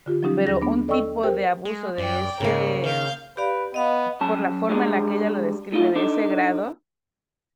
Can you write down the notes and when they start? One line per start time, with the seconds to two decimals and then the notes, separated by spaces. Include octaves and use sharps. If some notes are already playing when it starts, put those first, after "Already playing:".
0.06 D3 F4 G4
0.23 F3 F#3 C#4 D#4 G4
0.46 D#2 G#4 A#6
0.62 B3 D4
0.88 A4 D5 D#5 G5 C#6 E6
1.23 G4 A#4 C5 G5
1.65 G#3
1.98 F#2 D5 G5
2.40 G#2 C#3 A#3 A#4
2.83 D#3 F5 G6
3.37 G4 B4 D5 F5
3.74 B3 D#5 F5
4.21 F#3 C#4 A5
4.69 G3 G#3 D4 G#4
5.72 A2 D#4 F4
5.95 D4 D#4 A4